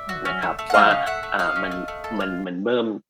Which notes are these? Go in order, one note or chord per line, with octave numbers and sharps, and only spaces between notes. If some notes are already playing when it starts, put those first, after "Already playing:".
Already playing: D5 E5
F#4
C#4
A3
A3
F#5
F#4 D#5 F5
C#4
A3 E5 F#5
A3
F#4 D#5 F5
C#4
A3
A3
A4
F4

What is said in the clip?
นะครับ ว่าอ่ามันมันมันเริ่ม